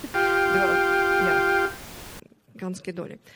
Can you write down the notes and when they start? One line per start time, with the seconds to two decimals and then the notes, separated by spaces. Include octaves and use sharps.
0.14 F4 G4